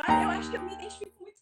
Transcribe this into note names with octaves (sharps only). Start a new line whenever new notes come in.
D#2 A#5